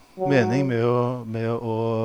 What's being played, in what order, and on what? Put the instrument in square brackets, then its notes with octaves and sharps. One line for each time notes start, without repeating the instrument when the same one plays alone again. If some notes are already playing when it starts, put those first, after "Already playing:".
[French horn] F#3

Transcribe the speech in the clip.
mening med å, med å,